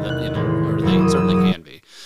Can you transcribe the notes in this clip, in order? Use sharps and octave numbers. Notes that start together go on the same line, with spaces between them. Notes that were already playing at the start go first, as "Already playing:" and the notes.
Already playing: E2 C3 D#3 A3
F#6
A1 A2 E3 G#3
F#1 F#2 E3 G#3 E6
D#6
E6
F#3 D#6